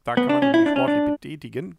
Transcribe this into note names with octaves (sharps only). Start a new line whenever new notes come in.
B3
D4
C#4
E4
D4
C#4
D4